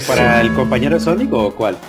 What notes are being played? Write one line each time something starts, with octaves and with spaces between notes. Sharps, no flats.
D#2 E3 A3 C#5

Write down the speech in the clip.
¿Para el compañero de Sonic o cuál?